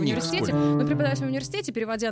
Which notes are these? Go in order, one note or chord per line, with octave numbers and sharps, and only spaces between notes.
E3
D3
C3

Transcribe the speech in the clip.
них университете, сколько? ну, преподаватель в университете, переводя